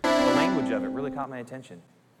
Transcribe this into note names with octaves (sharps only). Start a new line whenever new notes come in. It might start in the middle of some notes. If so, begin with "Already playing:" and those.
C4 D4 E4 C5
C4 C5
C4 C5